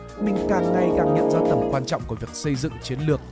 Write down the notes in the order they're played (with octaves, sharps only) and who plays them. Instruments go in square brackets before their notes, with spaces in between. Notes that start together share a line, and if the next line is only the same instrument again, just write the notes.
[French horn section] F3 G#3 A#3 D4 E4